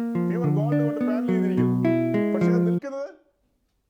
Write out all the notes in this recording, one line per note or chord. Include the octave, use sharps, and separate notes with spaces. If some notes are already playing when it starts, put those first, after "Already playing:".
Already playing: A#3
F3
D3
D4
B3
F#3
B2
E4
G#3
F3